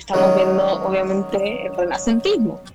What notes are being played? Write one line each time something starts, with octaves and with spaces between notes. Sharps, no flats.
D#3 F#3 G#3 C#4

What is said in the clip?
estamos viendo obviamente el renacentismo,